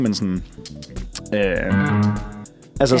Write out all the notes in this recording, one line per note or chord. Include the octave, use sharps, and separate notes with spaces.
G2
D3
G#2